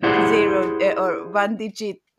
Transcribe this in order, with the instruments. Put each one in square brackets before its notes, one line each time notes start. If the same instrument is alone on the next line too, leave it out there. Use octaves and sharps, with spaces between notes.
[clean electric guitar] E4 G4 G#4 C5 D5 F#5